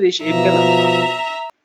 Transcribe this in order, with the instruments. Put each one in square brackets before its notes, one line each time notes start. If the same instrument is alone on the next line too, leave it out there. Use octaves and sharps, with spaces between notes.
[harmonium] B2 F3 [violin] E5 A#5